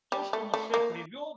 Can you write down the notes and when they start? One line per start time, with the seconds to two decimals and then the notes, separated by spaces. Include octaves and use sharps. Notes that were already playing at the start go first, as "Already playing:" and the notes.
0.12 G3
0.33 A3
0.54 A3
0.74 A#3